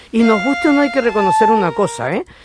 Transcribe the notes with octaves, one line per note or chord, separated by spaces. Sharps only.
F5
A5
A#4